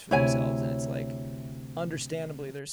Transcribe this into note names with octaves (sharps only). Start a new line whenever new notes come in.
D2 C3 E4 C#5 G#5